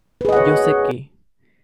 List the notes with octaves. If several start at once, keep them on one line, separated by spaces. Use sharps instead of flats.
G#4 B4 C#5 D#5 F#5